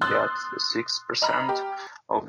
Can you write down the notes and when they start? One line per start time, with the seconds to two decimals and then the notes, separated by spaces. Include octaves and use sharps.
0.01 C6 D#6 E6 F#6 A6
1.22 D#5 A#5 B5 F6
1.49 G4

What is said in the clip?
get 6% of